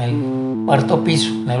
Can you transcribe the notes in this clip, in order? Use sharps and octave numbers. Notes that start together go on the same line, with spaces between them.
D3
C3
A2